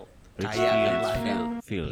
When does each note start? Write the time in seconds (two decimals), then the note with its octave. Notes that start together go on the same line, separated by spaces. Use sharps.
0.54 F#4 E5
1.15 A#3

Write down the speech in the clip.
Rich Kaya field, kan ladang. field, field.